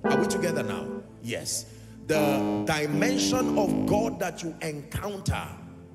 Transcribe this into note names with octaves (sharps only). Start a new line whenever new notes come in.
G#3 A#3 G4 B4 B5 F#6
G#2
G2
D2
G#1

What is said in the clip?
Are we together now? Yes. The dimension of God that you encounter